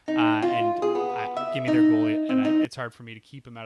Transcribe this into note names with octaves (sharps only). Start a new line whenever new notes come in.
D#4
F4
G#4
B3
E5
D#4
C4
D#4